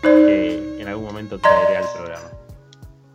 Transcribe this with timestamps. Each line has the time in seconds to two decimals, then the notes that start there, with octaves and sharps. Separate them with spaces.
0.03 D#4 C5 D5
1.44 D5 D#5 A#5 C6